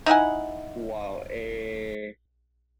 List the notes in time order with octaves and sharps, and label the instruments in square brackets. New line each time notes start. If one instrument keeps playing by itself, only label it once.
[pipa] D#4 E4 F#5 G#5